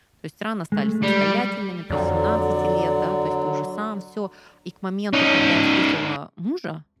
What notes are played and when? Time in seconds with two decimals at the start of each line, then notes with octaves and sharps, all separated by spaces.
0.72 G#3 A3
1.03 G3
1.90 F2 D3 F#3 D5
5.13 C#4 D#4